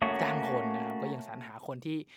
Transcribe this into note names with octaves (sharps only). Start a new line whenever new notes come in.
A3 A#3 C#4 F#4 C#5